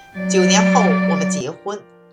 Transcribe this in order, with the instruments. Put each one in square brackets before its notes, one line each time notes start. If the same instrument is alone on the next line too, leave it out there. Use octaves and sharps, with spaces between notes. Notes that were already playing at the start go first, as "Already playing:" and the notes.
[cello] F#3 D5